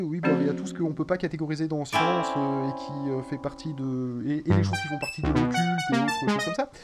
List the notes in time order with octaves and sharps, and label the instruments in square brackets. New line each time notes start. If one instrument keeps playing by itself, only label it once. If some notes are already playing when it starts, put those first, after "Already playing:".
[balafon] F3 A3 C4 C#4 F#4 C5
[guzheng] C4 C#4 E4 D5
[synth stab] G2
G5
E7
C#2
B2
F#5
F#5
A#3
A5
G#3
D#5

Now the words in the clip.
Oui, il y a tout ce qu'on peut pas catégoriser dans science et qui fait partie de. Et, les choses qui font partie de l'occulte et autres choses comme ça.